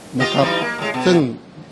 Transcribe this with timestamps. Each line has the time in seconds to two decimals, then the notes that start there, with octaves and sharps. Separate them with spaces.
0.20 F4 G4 D#5
0.41 E3 G3 D#4
0.61 A#3
0.78 A2 G#3
0.94 B2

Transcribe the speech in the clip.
นะครับซึ่ง